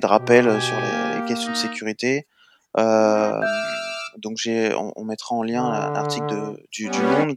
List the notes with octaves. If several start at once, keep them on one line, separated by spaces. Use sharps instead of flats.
B2 G4
G#5
A#3
D#4
C4 D#4
E5 D6 E6 F6 G6
D3
G3 B3 C#4